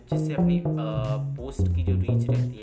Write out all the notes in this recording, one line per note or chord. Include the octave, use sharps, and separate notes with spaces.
D#3
F3
D#3
B2
C#3
F#2
F2
F#2
A#2
B2